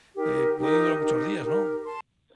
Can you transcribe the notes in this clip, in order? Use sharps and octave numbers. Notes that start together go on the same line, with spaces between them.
D#4 G4 A#4
D#4 G4 A#4
D#4 G4 A#4
D#4 G4 A#4
A5 C6